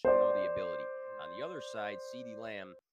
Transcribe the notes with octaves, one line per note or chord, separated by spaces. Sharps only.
C5 D5